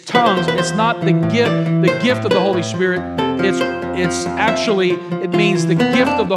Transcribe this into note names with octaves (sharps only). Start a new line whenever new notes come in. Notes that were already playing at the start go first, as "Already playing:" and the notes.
F3 B4
C5
E2 C5
B4
F3 C5
F3
E3
A2
E3 D5
E3
A2 C5
A2
A2 B4
A2
F3
F2
C3 A4
F3
F2 C5
F2
F3
F2
F3 E5
F3
F3
F3
E3 F4
E3
F2 B3
C4
F2
D4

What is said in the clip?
tongues. It's not the gift, the gift of the Holy Spirit. It's, it's actually, it means the gift of the